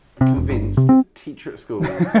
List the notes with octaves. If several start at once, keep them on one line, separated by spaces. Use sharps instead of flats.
C3
E1
G1
C3
C4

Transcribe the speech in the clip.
convinced a teacher at school